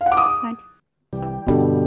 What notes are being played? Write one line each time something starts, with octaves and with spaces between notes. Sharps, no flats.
F5
F#5
D6
D#6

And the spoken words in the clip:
Danke.